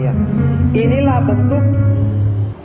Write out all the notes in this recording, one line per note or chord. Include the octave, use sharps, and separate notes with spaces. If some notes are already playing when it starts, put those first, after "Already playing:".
Already playing: C#3
F2 G#3
G#3
C#3 A#3
F2 B3
C#3 C#4
G#2 C#4
G#2 B3
G#2 C#4
G#2 C#4
G#2
G#2